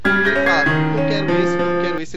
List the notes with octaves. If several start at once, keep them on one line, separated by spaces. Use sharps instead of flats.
G3 F6 G#6
G6 A#6
C#4
G#6 C7
D#3
C#4
F3
F3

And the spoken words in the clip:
É. E ele fala: não quero esse, não quero esse.